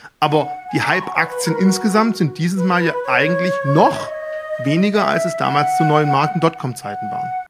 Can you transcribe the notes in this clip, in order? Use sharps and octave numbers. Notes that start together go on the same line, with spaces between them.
F#5
G#5
A#5
C#6
F#5
B4
B4
A#4
F#4
B4
C#5
E5
D#5
E5
F#5
F#5